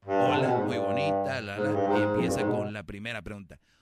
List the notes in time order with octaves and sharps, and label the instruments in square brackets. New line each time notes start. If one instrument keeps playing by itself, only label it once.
[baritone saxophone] G2
D3
C3
B2
G#2
G2
G#2
G2
G#2
F2
G2
G#2
B2